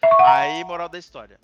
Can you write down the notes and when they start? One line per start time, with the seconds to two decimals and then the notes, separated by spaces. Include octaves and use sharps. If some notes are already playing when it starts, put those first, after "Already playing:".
0.03 E5
0.11 C#6
0.19 F#5
0.27 A#5